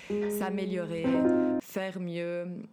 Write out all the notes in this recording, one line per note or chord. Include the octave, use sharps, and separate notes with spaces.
G#3
C4
D#4
F4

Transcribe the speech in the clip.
s'améliorer, faire mieux.